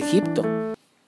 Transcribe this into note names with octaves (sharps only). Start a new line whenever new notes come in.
D4
E3
A3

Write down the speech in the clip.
Egipto.